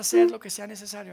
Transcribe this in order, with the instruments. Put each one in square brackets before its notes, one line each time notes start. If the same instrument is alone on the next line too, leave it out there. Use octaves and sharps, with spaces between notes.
[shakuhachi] F4